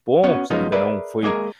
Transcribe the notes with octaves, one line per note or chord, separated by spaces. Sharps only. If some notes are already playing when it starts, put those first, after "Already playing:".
B3 C#4 F#4 C#5 F#5
F3 G#3 B3 C#4 D#4 F4
G#4 A#4 B4 D5 E5
G#3 A#3 G#4 A#4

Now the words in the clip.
pontos, ainda não foi